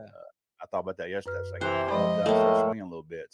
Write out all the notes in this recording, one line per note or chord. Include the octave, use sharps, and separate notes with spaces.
F#2 B4 F6
C3 E3 C5 F#6
F3 G#3 D#5 B5
A2 A3 A#3